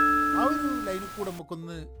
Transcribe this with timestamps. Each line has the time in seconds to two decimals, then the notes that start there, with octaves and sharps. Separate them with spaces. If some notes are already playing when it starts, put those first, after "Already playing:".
Already playing: D4 A4 E6 G#6
0.33 D4